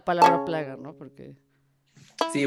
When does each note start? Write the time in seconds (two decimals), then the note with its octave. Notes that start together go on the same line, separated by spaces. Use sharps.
0.22 C#3 C#4 A5
2.21 E4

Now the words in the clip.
palabra plaga, ¿no? Porque... Sí,